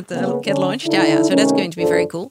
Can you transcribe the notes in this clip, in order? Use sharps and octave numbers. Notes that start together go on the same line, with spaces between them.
C#3 A#3 B3
D3 C#4
D3 D#4 E4
C3 D#3 A3 C#4
F#2 A#2 D4 F4 A4 C5